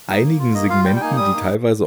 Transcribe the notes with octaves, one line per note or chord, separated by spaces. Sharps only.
A#3 D#4
A#3
F4
A#3 D#5
F4 F5
G3 G5
G5
A#3 D#4 G#5
G3 D#6
A#3 D#4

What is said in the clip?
einigen Segmenten, die teilweise